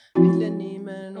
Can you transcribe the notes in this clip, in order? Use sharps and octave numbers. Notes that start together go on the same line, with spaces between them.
F3 C4 E4 F#4